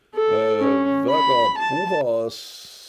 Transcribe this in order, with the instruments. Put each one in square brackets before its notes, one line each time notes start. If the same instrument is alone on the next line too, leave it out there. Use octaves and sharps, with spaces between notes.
[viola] A4
C#4
B5
A5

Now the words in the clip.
väga puhas